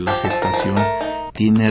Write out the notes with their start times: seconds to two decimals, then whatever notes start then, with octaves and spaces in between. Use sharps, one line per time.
0.07 F3 G4
0.25 A4
0.30 F3
0.42 A#4
0.54 F3
0.60 B4
0.76 A3 A#4
1.01 D#4